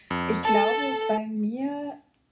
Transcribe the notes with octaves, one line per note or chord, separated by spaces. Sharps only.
F2
A4 A5